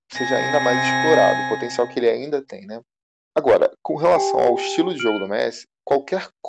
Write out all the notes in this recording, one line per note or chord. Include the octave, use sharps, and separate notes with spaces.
C3 G#5 A#6
G4 G5 G#5
F6 D7 F#7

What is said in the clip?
seja ainda mais explorado, o potencial que ele ainda tem, né? Agora, com relação ao estilo de jogo do Messi, qualquer